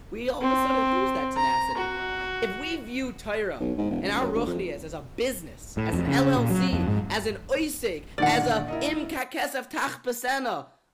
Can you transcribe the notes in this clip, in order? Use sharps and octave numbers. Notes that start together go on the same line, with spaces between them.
C4
A#5
F#4
B1
G#2
E1
C#2
F#2
D2
F2
A2
F2
C#3
A#2
F#3
F2
G#2
A#2 D3 D#3 D5 F#5
E4 A#4 D#5